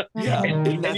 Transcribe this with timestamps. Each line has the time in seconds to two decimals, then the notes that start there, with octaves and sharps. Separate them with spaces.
0.15 A3
0.26 B2
0.37 G3
0.48 D#3